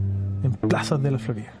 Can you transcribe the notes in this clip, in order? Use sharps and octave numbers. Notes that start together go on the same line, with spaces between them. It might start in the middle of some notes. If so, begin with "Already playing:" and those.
Already playing: G2
A2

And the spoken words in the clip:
En plazas de la Florida.